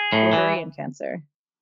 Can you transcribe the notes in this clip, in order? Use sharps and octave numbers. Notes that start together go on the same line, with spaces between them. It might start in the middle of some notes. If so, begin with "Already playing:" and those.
Already playing: G#4
A2
E3